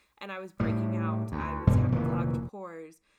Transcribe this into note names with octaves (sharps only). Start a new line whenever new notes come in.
A2 G3
D2
G2 B2 E3 G3
F1 A#2 D#3 E3